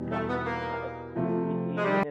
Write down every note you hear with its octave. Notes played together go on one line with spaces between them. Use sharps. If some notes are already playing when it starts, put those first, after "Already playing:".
Already playing: E2 B2 G3 B3 D#4
A3
B3
A#3
C3 F3 A3
G#3
G3